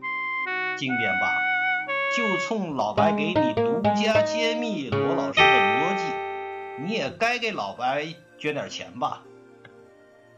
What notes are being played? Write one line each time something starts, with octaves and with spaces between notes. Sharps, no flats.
C6
F#4
F#5
C#5
G#3
D#4
A#3
G#3
D#4
C#3
G4 A4 D#5